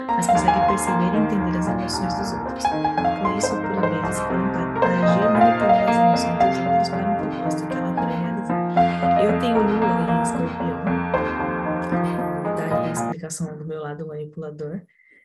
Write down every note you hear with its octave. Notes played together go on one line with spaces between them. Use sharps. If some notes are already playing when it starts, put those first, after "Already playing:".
Already playing: C4
A#3 A#5
F5
D#2
G#5
D#2
C6
A#3
D#3
D#2
A#2
C2
A#3
C4
G#5
D#3
G#5
F2 G#5
F5
G#2 C6
C5
G#2
A#4
G#2
C5
C2
C3
C3
A#4
A#3 C5
D#5
A#2
D#5
A#2
F5
A#3 D#5
F5
D#5
A#3
F2
C3 F5
F2
F2
D#3
D#3
C4
A#3 G#5
A#3
F3
F2 F5
F2
D#5
F2
C2 A#4
A#3
A#3
F2
F2
F2
D#2 C5
D#2
D#3
F3
F3
G#3
A#2 D#5
A#2